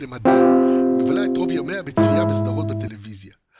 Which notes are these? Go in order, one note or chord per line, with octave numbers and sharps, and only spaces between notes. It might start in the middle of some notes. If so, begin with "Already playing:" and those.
C4 F4 G4
G#2 E4